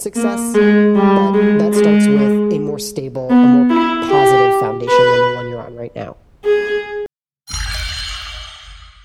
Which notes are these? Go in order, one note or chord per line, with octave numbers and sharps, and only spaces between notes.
A#3
G#3
G3
G#3
G#3
B3
E4
G4
B4
G#4